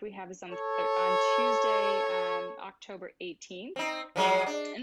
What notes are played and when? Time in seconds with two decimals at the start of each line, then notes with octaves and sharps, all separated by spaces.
0.50 A4 C#5
3.76 C4 D#4
4.16 F3 F#3 G#3
4.46 D4